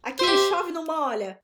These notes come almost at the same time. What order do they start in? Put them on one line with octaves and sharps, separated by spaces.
C5 E5 G4